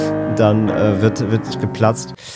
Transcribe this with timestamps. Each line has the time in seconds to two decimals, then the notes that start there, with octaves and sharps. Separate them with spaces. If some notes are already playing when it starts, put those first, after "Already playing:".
Already playing: G#1 G#2 D#3 A#3 D#4
0.67 A#1 G#2 D#3 G#3 C#4
1.47 C#2 C3 F#3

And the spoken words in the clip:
und dann äh, wird, wird geplatzt.